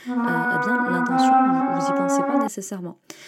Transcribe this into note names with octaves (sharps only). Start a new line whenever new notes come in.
B3
A#3
B3
C4
C4
C#4